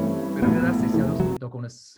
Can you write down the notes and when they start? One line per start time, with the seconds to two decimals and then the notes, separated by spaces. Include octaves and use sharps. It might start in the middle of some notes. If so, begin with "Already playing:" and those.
Already playing: G2 E3 A3 C4 C#4 E4
0.42 A#1 A2 F#3 B3
0.94 F1 E2 C3 E3 A3
1.20 F#3